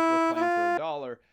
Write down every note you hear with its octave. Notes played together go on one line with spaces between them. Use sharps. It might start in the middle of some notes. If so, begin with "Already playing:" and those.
Already playing: E4
E4
F4